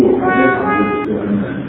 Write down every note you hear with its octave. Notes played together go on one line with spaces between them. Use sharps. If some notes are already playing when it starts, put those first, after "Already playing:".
F#4
G#4